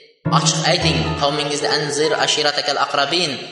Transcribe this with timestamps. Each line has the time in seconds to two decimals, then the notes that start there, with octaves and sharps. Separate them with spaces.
0.25 D#3 E3 D4 F4 C#5
0.81 E2 D#3 E4 F4 G#4 E5
1.03 A5 A#5 D#6 E6
1.37 A#4 G#6
1.60 F4 G#4 A4 D5 F#5
2.03 A#5 B5